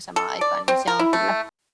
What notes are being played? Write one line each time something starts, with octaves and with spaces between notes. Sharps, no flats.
A4
D5
C4
A#4
E4
A3